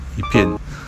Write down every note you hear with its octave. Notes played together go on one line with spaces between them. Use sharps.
D6
D#4 G#4 C5 D#6